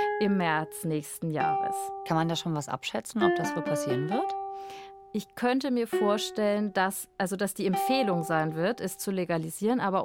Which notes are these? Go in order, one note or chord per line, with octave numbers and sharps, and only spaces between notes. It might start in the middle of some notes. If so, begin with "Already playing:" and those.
Already playing: G#4
G4
F4
D4
D4
F#4
G4
F#4
G4